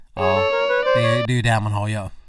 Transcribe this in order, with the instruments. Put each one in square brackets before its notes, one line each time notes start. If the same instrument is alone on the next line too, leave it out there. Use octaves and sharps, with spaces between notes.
[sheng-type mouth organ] G#4 [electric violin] C#5
[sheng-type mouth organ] A4
A#4
B4
[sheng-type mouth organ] C5 [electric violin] D5
[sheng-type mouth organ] C#5